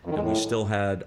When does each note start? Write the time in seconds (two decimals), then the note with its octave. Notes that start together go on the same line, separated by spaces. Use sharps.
0.05 F2
0.11 D#3
0.16 G#3
0.22 A2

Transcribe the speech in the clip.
and we still had